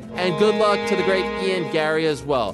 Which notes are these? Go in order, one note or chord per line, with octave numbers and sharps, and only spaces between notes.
G#3 A#4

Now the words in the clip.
And good luck to the great Ian Garry as well.